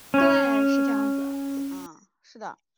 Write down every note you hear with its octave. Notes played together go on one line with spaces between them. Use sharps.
C#4 C#5